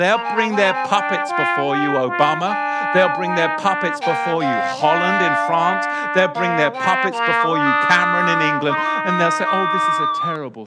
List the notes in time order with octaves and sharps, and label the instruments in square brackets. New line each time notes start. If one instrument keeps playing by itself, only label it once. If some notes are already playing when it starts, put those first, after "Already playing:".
[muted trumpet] A#3 [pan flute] A#5
[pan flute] G#5
A#5
[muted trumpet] C4 [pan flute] G#5
[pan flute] A#5
G#5
[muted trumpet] D4 [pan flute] G5
[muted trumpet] F4
G4
F4
[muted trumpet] D4 [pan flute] G#5
[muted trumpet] D#4
D4
[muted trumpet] A#3 [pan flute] G5
[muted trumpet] C4 [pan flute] F5
[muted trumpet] D4 [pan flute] F5
[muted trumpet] D4
[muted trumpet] A#3 [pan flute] F5
[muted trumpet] C4 [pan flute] G5
[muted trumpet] A#3 [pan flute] A#5
[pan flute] D6
[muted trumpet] D4
[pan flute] D#6
[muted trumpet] D#4 [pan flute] D6
[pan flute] C6
D6
D#6
D6